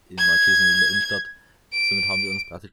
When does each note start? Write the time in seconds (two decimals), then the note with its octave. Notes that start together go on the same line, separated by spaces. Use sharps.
0.19 G#6
1.73 D7